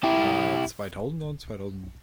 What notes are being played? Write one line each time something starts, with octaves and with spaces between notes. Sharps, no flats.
E4 G4